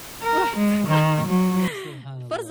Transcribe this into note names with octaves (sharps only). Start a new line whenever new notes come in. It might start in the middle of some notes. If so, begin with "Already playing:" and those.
A#4
G#3
D#3
F#3